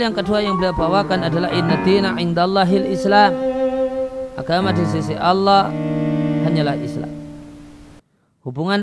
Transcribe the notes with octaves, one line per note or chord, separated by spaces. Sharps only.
F3
G4
C#6
A#5
D#3
D3
C3
D4
B1
F#2
A#2
C4
G#2
D#3 A#3 D4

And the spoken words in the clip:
yang kedua yang beliau bawakan adalah inna dina indallahil islam. Agama di sisi Allah hanyalah Islam. Hubungan